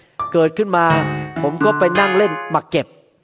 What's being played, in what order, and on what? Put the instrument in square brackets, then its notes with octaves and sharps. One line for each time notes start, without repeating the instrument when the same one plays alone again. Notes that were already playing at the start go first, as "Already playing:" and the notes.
[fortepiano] D6
[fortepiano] D2 G#2 [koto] F#4
[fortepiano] E3
[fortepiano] D3 [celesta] C6 D6 F#6
[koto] F4 G#4 C#5